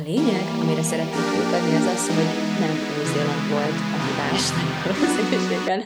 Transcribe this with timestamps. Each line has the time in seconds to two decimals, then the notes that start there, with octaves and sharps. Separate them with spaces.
0.17 E3 G3 A#3
1.13 F3 A#3 D4 G4 A#4
2.09 E3 G#3 B3 D#4
3.04 C#3 E3 G#3 B3
4.00 F2 C3 D#3 G3 B3
4.95 F#3 B3 D4 F#4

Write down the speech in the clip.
lényeg, amire szeretnék kiukadni, az az, hogy nem Új-Zéland volt a hibás nagy valószínűséggel,